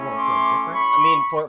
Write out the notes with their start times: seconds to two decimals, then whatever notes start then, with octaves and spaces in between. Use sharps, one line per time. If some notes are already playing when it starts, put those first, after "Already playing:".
Already playing: A3 C#4 E4
0.17 C6 D6
0.73 B5 C#6